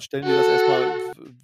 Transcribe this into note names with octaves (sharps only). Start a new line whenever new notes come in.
F#4 A4